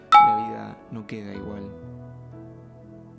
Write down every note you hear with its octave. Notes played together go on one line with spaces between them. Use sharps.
G#5 E6